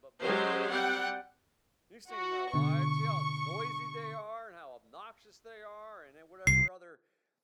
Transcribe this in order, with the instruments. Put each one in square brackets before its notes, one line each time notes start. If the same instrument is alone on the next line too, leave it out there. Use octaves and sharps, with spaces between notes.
[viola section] F#3 G#3 C#4 G4 C5
G3 C4 F#5 G5
[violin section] F#4
[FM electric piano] B2 D3 [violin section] C#6
[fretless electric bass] C2 [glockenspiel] C7